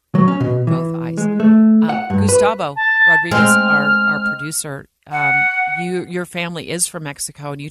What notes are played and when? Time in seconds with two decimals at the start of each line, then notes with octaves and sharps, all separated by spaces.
0.15 F#3
0.28 C#4
0.40 B2
0.67 E3
1.18 G#3
1.40 A3
1.89 F#5
2.10 G2
2.29 B4
2.76 A5
3.31 G#3 C4 F6
5.11 F#5